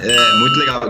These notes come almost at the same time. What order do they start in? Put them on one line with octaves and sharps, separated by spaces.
F#7 F7 E6